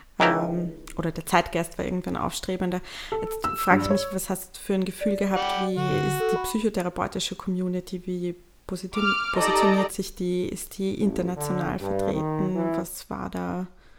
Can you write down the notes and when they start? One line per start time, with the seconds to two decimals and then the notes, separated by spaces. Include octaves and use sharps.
0.20 C#2 D#3 E3 E4 G5 A#5
3.12 A4
3.44 E6
3.71 G2
3.90 C#5
5.01 D5
5.36 G3 G4 F#5
5.77 D3 F#4
6.20 A4
6.36 B5
8.94 D6 F6
9.37 D#4 G4 A4 D5 D#5 A#5
11.02 A1
11.37 D3
11.80 G2
12.14 D#3
12.55 E3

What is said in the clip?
ähm, oder der Zeitgeist war irgendwann aufstrebender. Jetzt frage ich mich, was hast du für ein Gefühl gehabt, wie ist die psychotherapeutische Community, wie positioniert sich die, ist die international vertreten, was war da